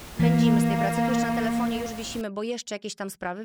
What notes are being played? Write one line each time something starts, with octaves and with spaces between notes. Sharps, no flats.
E3 A#3